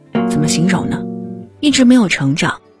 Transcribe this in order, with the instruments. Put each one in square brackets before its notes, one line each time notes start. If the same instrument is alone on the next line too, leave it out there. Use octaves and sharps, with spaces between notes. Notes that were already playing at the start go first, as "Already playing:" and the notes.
[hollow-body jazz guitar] A#2 F#3 A#3